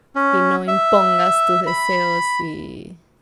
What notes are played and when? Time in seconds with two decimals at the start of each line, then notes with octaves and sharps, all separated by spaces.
0.16 C#4
0.68 E5
1.67 B5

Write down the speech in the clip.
y no impongas tus deseos y,